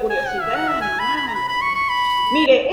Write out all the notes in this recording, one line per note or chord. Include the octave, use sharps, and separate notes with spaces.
G#5
F#5
E5
F#5
E5
G#5
B5
B5
A#5
B5
B5
C#6
C#6
B5